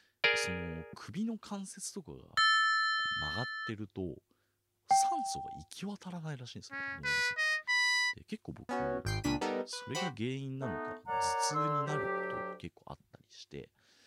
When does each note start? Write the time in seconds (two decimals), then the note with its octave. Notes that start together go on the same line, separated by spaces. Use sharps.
0.24 G#4 A#4 D5
2.37 E6 A6
4.91 G5
6.71 C#4
7.04 B4
7.37 D#5
7.69 B5
8.69 B3 C#4 F#4
9.05 G#1 G5 C7
9.24 C#2 A#2 D4 B6 D#7
9.41 G3 B3 D#4 A4 A#4
9.73 B4
9.95 F#4 G4 C5 F#5 B5
10.60 A3 B3 D#4
11.07 A#4 C#5 D5 F#5 A#5
11.54 D3 C6 E6
11.86 D2 F#3 G4